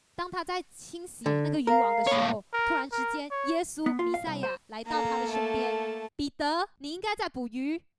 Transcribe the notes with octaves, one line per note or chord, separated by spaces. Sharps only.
D3
A#4 F5
A#2 C#5
A#4
A#4
C#5
B3
F4
F5
C2
C5
A#3 A4 F5 A#5
A3 A5